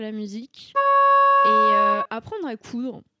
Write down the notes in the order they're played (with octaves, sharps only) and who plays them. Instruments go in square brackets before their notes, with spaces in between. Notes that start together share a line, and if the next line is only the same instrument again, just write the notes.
[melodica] C#5